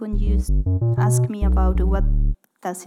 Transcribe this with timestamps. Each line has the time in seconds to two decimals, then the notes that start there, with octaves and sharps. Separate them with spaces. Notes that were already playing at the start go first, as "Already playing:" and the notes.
0.12 D1
0.26 B1
0.48 G1
0.66 F#2
0.81 A#2
0.97 B2
1.42 B1
1.74 A#1
1.98 D1